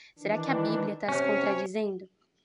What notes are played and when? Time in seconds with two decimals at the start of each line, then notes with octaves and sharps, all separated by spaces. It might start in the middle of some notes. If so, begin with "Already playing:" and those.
0.19 D#3 E3 D4
1.09 C3 C#4 C#5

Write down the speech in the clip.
Será que a Bíblia está se contradizendo?